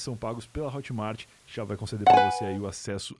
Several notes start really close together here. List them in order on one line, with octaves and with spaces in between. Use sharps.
F#5 A5 G#5 B4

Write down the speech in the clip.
são pagos pela Hotmart, que já vai conceder para você aí o acesso